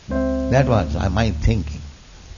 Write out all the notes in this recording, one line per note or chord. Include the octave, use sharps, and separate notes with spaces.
C#2 G#3 C4 C5 E5
D2 A2